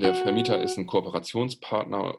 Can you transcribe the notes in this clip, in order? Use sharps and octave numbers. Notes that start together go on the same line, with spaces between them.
F#4